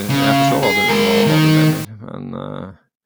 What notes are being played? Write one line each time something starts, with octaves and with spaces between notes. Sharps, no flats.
C#3
G#4
G#3 A#4
D#3